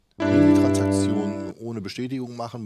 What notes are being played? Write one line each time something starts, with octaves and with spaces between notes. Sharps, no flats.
G2 D4 E4